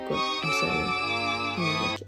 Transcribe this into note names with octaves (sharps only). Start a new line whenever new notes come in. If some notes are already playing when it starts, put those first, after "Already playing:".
Already playing: C4 D#4 G4
C#6 D#6
C#4 F#4 A4 D6 E6
D6 E6
A#3 D4 F4 G#4
A3 C4 E4 A4 C#6 D#6